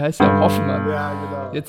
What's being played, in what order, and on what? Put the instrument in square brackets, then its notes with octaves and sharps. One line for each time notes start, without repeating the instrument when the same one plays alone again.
[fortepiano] G2 D3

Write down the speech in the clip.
heißt der? Hoffmann. Ja, genau. Jetzt